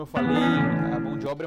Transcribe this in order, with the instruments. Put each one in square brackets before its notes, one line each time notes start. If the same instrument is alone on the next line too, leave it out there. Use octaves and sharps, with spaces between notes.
[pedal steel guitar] B3
[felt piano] E3
[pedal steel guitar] D4
C#4
[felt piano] A2 [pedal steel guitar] D3